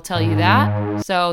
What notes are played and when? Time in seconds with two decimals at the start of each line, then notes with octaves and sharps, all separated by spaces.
0.15 G#2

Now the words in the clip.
tell you that. So